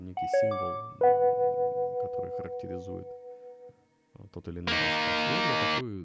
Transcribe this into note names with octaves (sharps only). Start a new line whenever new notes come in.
F#5
C#5
D6
B4 F#5
A#3 D#4